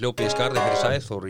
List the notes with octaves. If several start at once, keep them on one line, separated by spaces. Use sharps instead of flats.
G#3 C#4
G3 G#3 F#4 C5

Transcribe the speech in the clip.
hljópi í skarði fyrir Sæþór